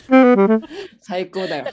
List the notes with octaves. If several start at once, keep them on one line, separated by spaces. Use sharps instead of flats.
C4
B3
G3
A3